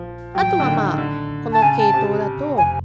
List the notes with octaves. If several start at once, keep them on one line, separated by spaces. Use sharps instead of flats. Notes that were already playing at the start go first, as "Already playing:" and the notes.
Already playing: F3
F#3 G5
D3
D#3
D3
A5
C#3 G#5
A5
C3
G#5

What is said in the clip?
あとはまあこの系統だと